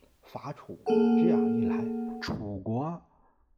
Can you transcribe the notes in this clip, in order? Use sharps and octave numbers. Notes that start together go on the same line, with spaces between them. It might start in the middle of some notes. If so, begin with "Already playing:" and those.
A#3 G#4 A4 F#5